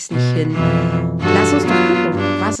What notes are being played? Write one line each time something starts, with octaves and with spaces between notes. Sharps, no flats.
B2
F2 B2 E3
G2 F#4 A4
F#3 B3 F4
G2 D4